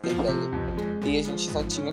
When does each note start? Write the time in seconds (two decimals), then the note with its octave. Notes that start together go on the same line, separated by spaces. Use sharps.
0.04 F3
0.28 C3
0.53 F2
0.77 G#3
1.02 G#3
1.27 F3
1.51 G#2
1.76 C#4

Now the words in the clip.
ter ideia. E a gente só tinha